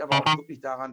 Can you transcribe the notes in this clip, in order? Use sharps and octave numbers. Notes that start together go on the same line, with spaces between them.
C#3
D#3